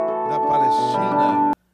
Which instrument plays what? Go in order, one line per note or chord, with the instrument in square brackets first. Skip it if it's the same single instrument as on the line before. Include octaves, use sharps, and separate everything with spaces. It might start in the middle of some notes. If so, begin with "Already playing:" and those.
Already playing: [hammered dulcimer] E3 A3 E4 F#4
A4
A4
D4
D4
B2
G3
D4
D4